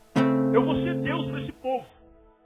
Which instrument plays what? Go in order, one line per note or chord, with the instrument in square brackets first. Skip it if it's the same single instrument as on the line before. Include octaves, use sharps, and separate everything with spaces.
[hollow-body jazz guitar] C#3 A3 C4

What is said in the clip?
eu vou ser Deus para esse povo.